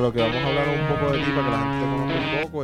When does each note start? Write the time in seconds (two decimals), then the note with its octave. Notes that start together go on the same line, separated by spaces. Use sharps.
0.19 D#3
0.32 E3
0.46 D#3
1.14 D#3
1.20 C#3
2.10 E3
2.20 D#3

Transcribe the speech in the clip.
lo que vamos a hablar un poco de ti para que la gente te conozca un poco.